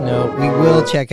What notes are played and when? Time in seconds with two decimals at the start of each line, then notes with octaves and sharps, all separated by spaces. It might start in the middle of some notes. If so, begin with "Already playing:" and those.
Already playing: F2 D#3 F#3
0.11 G#4
0.36 A#2 G#3 B3 F#4
0.48 G#4
0.61 A#4
0.73 B4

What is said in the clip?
know. We will check